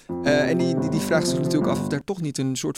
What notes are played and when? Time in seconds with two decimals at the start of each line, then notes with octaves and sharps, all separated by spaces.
0.09 F2
0.26 C3
0.43 C3
0.59 C3
0.77 G1
0.93 G1
1.11 F3
1.27 C3
1.45 F3
1.61 G1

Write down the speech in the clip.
Uh, en die, die, die vraagt zich natuurlijk af of daar toch niet een soort